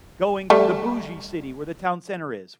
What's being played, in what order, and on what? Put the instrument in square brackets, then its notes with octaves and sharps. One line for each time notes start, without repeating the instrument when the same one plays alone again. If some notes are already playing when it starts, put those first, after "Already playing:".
[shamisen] G3 A3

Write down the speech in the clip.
going to the bougie city where the town center is.